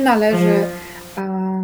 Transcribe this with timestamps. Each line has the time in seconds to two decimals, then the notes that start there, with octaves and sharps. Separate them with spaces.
0.32 F3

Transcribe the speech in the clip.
należy,